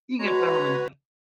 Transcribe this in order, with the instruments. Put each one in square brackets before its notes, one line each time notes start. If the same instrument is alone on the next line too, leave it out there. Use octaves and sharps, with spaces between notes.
[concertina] G#3 C#5 A#5 [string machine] F#4 B4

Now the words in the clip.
y en el plano mental.